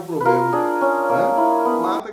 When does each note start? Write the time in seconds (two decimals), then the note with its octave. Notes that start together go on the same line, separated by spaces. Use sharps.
0.20 F4 A#4 B4
0.53 D4 G#4
0.81 C#4
1.09 A#3
1.37 E4
1.65 B3